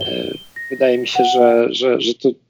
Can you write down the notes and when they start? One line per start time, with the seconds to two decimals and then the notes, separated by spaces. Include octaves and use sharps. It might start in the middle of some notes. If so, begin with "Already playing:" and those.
0.01 G7
0.56 A#6
1.15 F#5